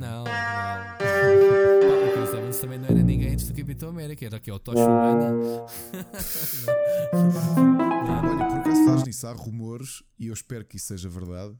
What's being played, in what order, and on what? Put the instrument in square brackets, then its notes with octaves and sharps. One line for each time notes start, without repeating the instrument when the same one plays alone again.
[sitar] A#3
G3
G3
F#2
[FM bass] A#1
[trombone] A#2
[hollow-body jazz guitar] D5
F3
E3
C4
E4
G#5
E2
E4
F#5
D#4
C3